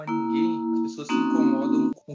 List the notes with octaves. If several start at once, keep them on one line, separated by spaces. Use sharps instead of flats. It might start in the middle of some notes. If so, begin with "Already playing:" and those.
A#3 E4
A#3 C4 C#4 D#4 F#4